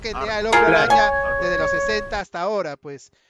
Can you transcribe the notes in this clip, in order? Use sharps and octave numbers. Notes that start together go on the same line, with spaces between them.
F4 G#4 A#4 F5
C#5 G#5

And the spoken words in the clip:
que lea el hombre claro, araña desde los 60 hasta ahora, pues.